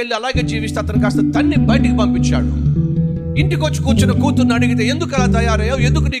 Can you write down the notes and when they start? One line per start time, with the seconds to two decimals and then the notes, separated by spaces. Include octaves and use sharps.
0.35 E2 D3
0.95 E2 D3 B3
1.15 D4
1.35 D4
1.55 D2 D3 B3
1.68 A3
1.79 B3
2.16 D2 D3
2.66 D3
2.76 E2 D3 E3
2.96 E3
3.16 E3
3.37 E2 D3
3.89 A3
3.97 G2 D3 G3
4.17 B3
4.37 B3
4.57 G2 D3
5.18 D2 D3 G3
5.78 D2 D3